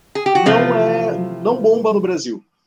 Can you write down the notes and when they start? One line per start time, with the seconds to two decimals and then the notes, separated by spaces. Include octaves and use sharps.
0.15 G#4
0.26 G4
0.35 F#4
0.46 C3 E3 F3 A3 F4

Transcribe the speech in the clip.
não é não bomba no Brasil.